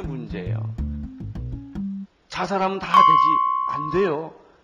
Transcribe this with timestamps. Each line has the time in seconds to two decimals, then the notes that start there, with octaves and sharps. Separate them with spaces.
0.04 D#3
0.30 F3
0.46 A2
0.78 D2
1.03 C4
1.20 G#1
1.35 B1
1.52 C#4
1.75 G3
2.94 C6 C#6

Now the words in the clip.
문제예요. 자살하면 다 되지. 안 돼요.